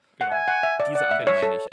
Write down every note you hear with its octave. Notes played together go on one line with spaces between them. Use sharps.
F#5
E5 G#5
F#5
E5
D5
D5 F#5
E5
C#5 E5
A4